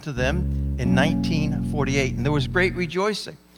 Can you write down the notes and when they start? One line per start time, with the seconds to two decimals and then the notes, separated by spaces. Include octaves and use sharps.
0.17 C#2
0.83 E1 F#3 A#3 C#4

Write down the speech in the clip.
to them in 1948, and there was great rejoicing.